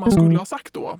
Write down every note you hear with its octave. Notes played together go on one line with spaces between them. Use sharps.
A#3
G3
E3